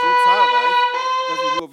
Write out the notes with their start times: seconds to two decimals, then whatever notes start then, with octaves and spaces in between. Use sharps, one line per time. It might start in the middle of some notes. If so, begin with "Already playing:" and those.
Already playing: B4
0.94 C5